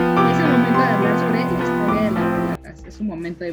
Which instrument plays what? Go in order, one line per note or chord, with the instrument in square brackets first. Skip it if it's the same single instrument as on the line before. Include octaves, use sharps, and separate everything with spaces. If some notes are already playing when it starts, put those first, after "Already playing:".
Already playing: [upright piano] F3 B3 G5
C3 D6
F3 B3
C3 C6
F3 B3
C3
F3 B3
A2 D6
F3
C4